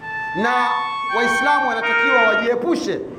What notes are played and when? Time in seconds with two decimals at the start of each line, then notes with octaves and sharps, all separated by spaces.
0.03 A5
0.43 C#6
1.11 G5
1.83 D#4 A#4